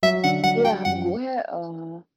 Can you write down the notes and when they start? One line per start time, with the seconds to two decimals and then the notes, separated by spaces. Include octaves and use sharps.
0.03 F#3 E5
0.24 D3 F#5
0.43 F#3 F#5
0.64 F#3 G5
0.85 F#2 F#5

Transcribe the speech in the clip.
Iya, gue eh,